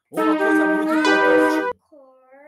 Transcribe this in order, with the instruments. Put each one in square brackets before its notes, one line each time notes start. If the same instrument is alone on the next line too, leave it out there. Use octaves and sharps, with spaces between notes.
[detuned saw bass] D#4 [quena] A4
[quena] G4
[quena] G4 [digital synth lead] B4